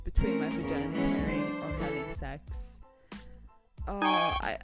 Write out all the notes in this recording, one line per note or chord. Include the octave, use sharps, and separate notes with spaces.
A3 C4 C#4 A#4
E2 C#3 A#4
E3 F#3 G#3 B3 C#4
D4 C5
E3 A4
D#4 G5 G#5 C#6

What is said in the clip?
between my vagina tearing or having sex. Oh, I,